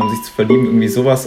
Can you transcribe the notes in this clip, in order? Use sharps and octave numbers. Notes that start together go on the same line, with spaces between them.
B5
G4